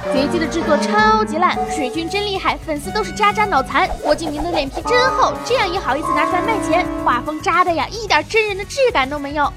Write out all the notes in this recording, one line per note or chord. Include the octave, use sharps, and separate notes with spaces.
F#3 D5
A#3
G#3 A3 D5 D#5 A#5
A4 F#5
G3 F#5
C#3 D4 A5 D#6
C2 D4 E4 C6 C#6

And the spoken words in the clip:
《绝技》的制作超级烂，水军真厉害，粉丝都是渣渣脑残。郭敬明的脸皮真厚，这样也好意思拿出来卖钱？画风渣的呀，一点真人的质感都没有。